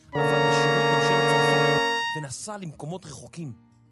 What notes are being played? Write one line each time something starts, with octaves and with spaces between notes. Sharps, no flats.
D3 A#3 C#4 A#5